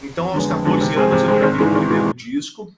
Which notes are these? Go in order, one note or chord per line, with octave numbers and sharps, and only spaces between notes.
F2
D3 G#3 B3
F2
D3 G#3 B3
C3
G#3 C4 G#4
C3
G#3 C4 G#4
G#1
G#2 E3 G#3
G#1
E3 G#3